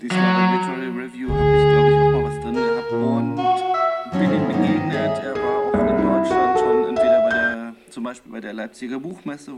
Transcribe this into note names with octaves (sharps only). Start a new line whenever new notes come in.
F#3
D2 G#4
A#4
A#2
F#4
E5
F3 F#3 C#4 D#4
C3 D#3 G#3 A3 D4 F4
B3 E4
F#3 A#3 B3 C#4 D#4
D#3
G#4 C#5 D#5 E5
G#4
C2
E4
F#4
A4
E5
G6